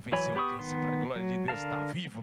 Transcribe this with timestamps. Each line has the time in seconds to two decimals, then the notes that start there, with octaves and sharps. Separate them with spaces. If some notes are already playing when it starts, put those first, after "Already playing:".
0.12 E3 F#3 C#5 G#5 B5
0.35 B3 G4 B5 C#6 D#6
0.59 D#3 B3 C6
1.16 F#3
1.48 D3 A#4 F5 A5